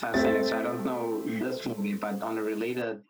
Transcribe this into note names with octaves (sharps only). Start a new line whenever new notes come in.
A3 C4 A6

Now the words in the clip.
fascinating. So I don't know this movie, but on a related